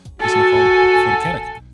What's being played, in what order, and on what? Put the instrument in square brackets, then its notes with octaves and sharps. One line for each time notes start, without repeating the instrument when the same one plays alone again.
[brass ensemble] F#4 [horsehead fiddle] A4 [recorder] G#5